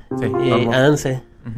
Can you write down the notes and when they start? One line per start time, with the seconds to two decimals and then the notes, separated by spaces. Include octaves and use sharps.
0.11 C3
0.34 F4